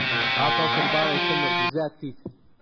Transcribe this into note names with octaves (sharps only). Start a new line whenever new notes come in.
C3
A#2
C3
A#2
G3
G#3
G3
F3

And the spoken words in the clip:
taasoo tilmaamaysa mucjizaadkiisa.